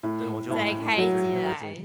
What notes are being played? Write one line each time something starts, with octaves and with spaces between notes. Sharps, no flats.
A2
A2
F#3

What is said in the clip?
对，我就再开一集来。